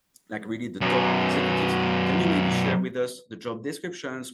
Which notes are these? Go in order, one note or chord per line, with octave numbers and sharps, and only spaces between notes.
F#2 B2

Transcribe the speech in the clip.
like really the top executives. Can you maybe share with us the job descriptions?